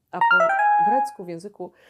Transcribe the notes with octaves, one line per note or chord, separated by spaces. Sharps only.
A#5
F6
E5
G5
G#5